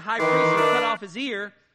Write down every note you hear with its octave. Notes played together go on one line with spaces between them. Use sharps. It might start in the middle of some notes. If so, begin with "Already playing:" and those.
D#3 E3 B4 C6 D6
D4 A#4 E5